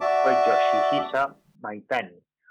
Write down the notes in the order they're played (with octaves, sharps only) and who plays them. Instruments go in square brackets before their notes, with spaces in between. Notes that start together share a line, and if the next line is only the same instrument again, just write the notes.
[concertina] F#4 D5 E5 A5 D6